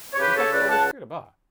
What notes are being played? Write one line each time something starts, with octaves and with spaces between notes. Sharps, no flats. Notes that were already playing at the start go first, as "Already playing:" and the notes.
C#5
C#3 G4 B4
A4 C#5
C#2 B4 D5
F#5 A5